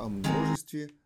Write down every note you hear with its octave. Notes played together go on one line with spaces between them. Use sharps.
D#3 G#3 C4 D#4 A#4